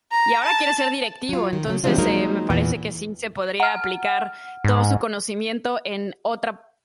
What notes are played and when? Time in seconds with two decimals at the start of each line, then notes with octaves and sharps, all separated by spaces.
0.11 A#5
0.44 A5
1.29 F#3 F4
1.53 D#3
1.66 C#3 F3 F#3
1.84 E3 G3 G#3 C4 D4 F4
1.98 F3 F#3 G#3 A#3 D#4 A#4
2.50 E2 A#2 E3 B3
3.60 F#5 F6
4.64 G#2